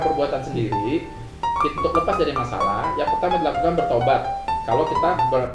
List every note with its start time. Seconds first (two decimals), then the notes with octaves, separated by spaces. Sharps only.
0.02 G5
0.72 A5
1.43 A#5
1.56 C#6
1.60 D6
1.78 C#6
1.95 D6
2.13 D#6
2.36 D6
2.60 C#6
2.84 B5
3.07 A5
3.31 G#5
3.54 F5
3.78 F5
4.01 F#5
4.24 G5
4.48 A5
4.71 A#5
4.87 A#5
4.95 B5
5.19 A5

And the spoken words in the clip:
perbuatan sendiri, kita, untuk lepas dari masalah, yang pertama dilakukan bertobat. Kalau kita ber,